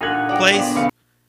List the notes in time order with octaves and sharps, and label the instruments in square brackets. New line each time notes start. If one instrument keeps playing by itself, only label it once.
[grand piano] A#2 D3 G#6 [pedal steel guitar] D#4 F#5
[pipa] F#4 D5 [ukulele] G#4 G5
[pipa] F3 G#3 D5 [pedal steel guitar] A#3 B3 D4
[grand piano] C#3 A3 C#7 [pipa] B4 F5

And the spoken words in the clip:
place